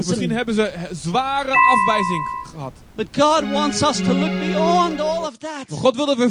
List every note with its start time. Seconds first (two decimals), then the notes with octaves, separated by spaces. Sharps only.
1.53 B5 C6 B6 E7
3.36 G#3 G#4 F#5
3.91 F#3 G#4 C#5 F5